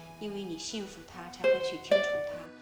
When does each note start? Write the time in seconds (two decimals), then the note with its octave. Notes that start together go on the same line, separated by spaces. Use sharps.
1.44 C5
1.91 D5